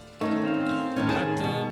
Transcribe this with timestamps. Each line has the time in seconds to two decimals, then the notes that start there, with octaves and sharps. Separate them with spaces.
0.21 D#3 A3 C#4 D#4
0.43 C4 C5 F5
0.96 A2 D#3 C#4
1.09 D#3 G#4 B4 A5
1.44 B2